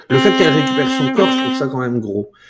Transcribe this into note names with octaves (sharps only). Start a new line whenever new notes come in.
C4
C4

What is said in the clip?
le fait qu'elle récupère son corps, je trouve ça quand même gros.